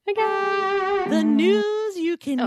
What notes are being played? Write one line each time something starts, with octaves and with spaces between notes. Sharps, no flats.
G4
A3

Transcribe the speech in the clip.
Again. The news you can Oh.